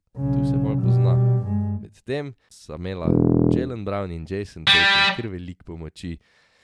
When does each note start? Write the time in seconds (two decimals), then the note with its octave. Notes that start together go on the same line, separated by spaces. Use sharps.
0.17 B1 C#3
0.78 B2 G3
1.43 G2 G#3
3.05 E1
4.68 G3